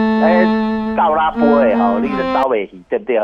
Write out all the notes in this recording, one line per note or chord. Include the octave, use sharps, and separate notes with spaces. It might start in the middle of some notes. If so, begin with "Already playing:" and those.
Already playing: A3
A#3
A#3
C4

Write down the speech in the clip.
诶，走拉波的吼，你是走袂起，对不对？